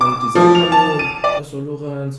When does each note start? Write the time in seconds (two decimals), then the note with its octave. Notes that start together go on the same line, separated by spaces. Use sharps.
0.01 D6
0.35 F3
0.55 F7
0.72 A5
0.99 D#7
1.24 D5